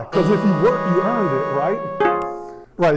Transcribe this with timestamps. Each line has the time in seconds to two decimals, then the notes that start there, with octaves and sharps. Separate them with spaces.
0.13 E3 G3 G#4 B4 C#5 D#5
2.00 F4 G#4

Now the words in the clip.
Because if you work, you earned it, right? Right.